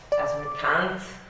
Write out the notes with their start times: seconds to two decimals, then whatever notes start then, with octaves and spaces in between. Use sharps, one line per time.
0.12 D5